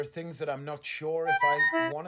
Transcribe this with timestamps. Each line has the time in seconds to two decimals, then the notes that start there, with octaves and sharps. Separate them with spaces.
1.26 G5
1.41 B5
1.58 A#6
1.73 E4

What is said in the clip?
are things that I'm not sure if I want